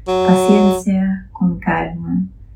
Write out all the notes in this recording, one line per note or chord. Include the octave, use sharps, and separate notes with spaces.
F#3